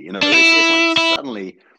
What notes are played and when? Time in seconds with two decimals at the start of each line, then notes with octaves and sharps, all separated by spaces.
0.23 D4
0.32 E4
0.97 E4